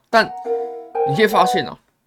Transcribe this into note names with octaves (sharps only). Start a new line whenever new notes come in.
F#5 A#5
E4 A#4 F5 F#5
A#4 C5 G5 G#5
E4 C#5
B4 D#5 F#5